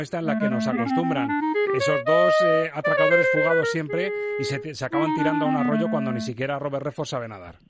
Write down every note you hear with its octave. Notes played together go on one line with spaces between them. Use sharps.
A3
G#3
A3
B3
A#3
C#4
C4
C4
C#4
D4
D#4
G#4
G4
C#5
D#5
D5
C#5
C5
C5
C5
B4
A#4
G#4
E4
D#4
D4
D4
C4
B3
A3
A3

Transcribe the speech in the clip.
esta en la que nos acostumbran sí. esos dos eh, atracadores fugados siempre y se, se, acaban tirando a un arroyo cuando ni siquiera Robert Redford sabe nadar.